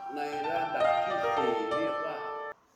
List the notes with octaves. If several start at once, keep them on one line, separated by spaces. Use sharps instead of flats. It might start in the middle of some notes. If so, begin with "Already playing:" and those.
Already playing: G5
G5
A5
G5
D#5
F5
G5
D5
A#4
A4
D5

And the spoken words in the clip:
ในระดับที่สี่เรียกว่า